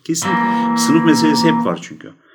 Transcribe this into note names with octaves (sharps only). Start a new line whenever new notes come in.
E3 A#3